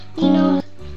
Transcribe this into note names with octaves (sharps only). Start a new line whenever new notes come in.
F#3 C#4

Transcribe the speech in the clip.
y no